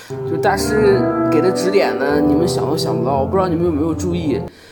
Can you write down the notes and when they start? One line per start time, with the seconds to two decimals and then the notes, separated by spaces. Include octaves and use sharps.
0.10 C3
0.27 C3
0.43 D2
0.60 A#3
0.77 B2
0.93 E4
1.10 E4
1.26 B3
1.43 D4
1.60 G3
1.76 B3
1.93 B3
2.10 E2
2.26 C3
2.43 F3
2.59 C3
2.75 E3
2.92 A3
3.09 F2
3.26 E3
3.43 F2
3.59 F2
3.76 D3
3.92 F2
4.09 E1
4.26 F3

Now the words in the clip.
就大师给他指点呢，你们想都想不到。我不知道你们有没有注意，